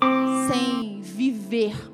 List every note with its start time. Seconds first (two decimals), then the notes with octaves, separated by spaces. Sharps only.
0.02 C4 D6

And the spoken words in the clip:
sem viver